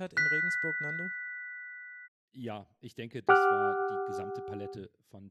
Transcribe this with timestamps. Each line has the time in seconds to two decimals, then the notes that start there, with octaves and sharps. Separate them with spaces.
0.17 F#6 B6
3.29 G4 F#5 D6 F6 F#6